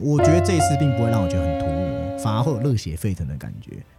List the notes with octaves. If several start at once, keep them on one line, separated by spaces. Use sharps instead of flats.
F#2 F4 D5 E5
C#4 F5